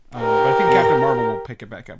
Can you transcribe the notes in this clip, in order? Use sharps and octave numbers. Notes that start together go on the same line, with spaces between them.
G4 A#4